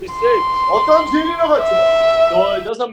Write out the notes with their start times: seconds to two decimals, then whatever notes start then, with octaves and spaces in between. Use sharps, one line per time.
0.14 C6
1.58 E5